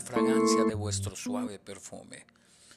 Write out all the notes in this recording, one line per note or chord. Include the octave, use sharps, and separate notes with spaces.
A3 A#3 E4 A4 C6 C#6
G2
B3